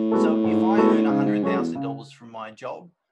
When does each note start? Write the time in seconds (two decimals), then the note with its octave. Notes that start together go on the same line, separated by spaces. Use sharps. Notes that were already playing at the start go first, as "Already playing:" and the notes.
Already playing: A2
0.11 G#3 B3 F#4 A4
0.44 G#2
0.77 G#3 B3 F#4 A4
1.10 G#2 C#3
1.26 G#2
1.43 F#2 G#3 C#4 F#4 A4
1.59 E2
1.75 C#3